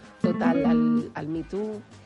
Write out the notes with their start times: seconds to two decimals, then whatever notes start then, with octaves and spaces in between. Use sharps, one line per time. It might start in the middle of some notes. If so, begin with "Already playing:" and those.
0.24 A3
0.34 A3
0.44 B3
0.55 C#4
0.65 A#3